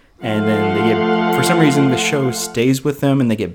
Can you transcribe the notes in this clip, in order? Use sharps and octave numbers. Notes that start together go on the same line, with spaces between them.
F3 A3 F5 F#5 C6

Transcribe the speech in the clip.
and then they get for some reason the show stays with them and they get